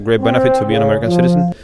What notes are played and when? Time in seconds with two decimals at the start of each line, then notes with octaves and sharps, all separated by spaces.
0.20 C4
0.68 C#3
1.05 F3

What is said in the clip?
great benefit to be an American citizen.